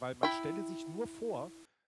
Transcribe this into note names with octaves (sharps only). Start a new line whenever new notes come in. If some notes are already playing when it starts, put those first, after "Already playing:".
E4 G5